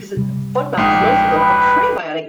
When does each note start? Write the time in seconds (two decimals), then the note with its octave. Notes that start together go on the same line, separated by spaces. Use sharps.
0.17 C3 G3
0.77 A#1 G#2 A3 G5 D#6
1.35 B4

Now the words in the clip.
Because FODMAPs, most of them are prebiotic.